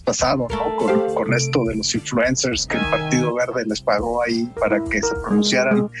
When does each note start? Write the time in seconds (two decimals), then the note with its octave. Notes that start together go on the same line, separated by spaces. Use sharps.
0.50 A3 A4 A#4
0.88 G4 C5 F5
1.29 C3 D7
2.71 D#3 E5 G#5
4.57 A#4
4.70 E4
5.03 A#4
5.31 G#3
5.53 G4
5.71 G#3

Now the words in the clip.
pasado, ¿no? Con, con esto de los influencers que el Partido Verde les pagó ahí para que se pronunciaran